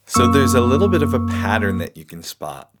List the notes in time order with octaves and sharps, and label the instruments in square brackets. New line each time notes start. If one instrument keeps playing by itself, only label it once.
[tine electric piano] F#2 A#3 C#6 E6